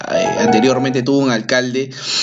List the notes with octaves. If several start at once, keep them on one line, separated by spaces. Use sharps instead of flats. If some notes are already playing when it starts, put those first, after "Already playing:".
E5
G#5
A#4
F#5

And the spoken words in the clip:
eh, anteriormente tuvo un alcalde